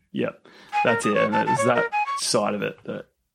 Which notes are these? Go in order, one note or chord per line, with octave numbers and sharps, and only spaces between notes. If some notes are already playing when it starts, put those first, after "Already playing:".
G#5
A#4
D#6
C#5
A5
A5
C#5
A#4
G#5
C#6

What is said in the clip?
Yep, that's it. And it was that side of it that